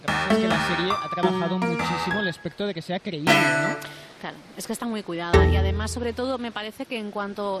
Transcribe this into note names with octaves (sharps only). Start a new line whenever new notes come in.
D#2
A3
D#2
D6
F#3
A#3
E2
G#6
D3 E4 E5
B1 E2 G4 A4 A#6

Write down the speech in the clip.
que pasa es que la serie ha trabajado muchísimo el aspecto de que sea creíble, ¿no? Claro, es que está muy cuidada. Y además, sobre todo, me parece que en cuanto,